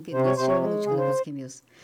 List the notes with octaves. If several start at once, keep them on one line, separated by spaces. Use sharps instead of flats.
C3 C5
C#5
C3 C5
C#5
G#3
C#3 G#4
C5